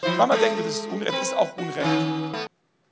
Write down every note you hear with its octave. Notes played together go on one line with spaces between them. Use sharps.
F3 E4 C5
G#3 A3
C4 B4
F#4
D#3 B3 C#4
A3 B3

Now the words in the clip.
Manchmal denken wir, das ist Unrecht. Ist auch Unrecht.